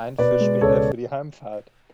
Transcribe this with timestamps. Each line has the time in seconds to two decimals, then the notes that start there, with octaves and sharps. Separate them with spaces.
0.18 B2 B4 D5
0.40 G#3
0.61 C#2 A4 C#5